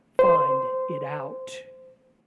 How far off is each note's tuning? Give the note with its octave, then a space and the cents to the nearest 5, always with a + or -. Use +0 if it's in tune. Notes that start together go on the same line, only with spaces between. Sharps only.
C5 -15